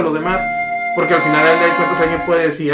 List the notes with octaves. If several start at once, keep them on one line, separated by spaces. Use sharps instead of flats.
F5
C#4 F4